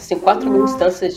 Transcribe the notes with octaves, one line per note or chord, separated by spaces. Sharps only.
D#4
F#4
A4
C4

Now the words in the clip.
assim, 4 mil instâncias